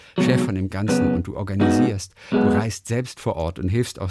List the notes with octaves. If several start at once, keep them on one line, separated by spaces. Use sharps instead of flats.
C#2 B2 F#3
F#2 C#3 B3
G#2 G#3 B3 D#4 F#4
B1 B2 G#3 B3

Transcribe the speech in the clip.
Chef von dem Ganzen und du organisierst, du reist selbst vor Ort und hilfst auch